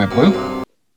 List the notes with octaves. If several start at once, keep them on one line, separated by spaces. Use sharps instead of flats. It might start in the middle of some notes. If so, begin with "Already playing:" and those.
Already playing: A#3
F#2 C3
F#2
G2 C3